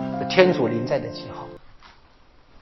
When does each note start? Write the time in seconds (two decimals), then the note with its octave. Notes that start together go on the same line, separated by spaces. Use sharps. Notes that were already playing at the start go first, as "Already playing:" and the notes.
Already playing: C3 G3 C4 G5
0.13 F5
0.40 D3 F3 A3 C5
0.66 C5